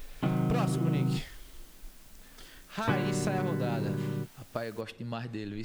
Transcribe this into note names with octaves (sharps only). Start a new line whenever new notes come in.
C3 D#3 F#3
A#2 D3 F#3 G3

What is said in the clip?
Próximo. Nick. Raíssa é a rodada. Rapaz, eu gosto demais dele, viu?